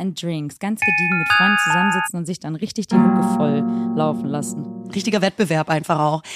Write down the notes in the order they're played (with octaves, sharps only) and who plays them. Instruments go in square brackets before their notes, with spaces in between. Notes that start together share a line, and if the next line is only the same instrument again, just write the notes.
[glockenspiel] G#5 A6 C#7 D#7
F6
G#5 D#6 F#6 G#6 F7
A5
[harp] A#2 F#3 G3 A#3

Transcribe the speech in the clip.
And Drinks, ganz gediegen mit Freunden zusammensitzen und sich dann richtig die Hucke voll laufen lassen. Richtiger Wettbewerb einfach auch.